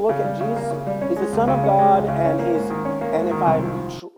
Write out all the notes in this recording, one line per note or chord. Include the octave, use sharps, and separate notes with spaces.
C#3
G3
C#3
A#3
C#3
G3
C#4
G#3
C#2
C#3
C#4
G#3
C#2
C#3
C#4
A#3
G#2
D#3
C#4
A#3
G#2
D#3
C2
F3